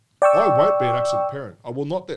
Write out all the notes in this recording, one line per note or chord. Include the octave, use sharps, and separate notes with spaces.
D5 G5 C#6 E6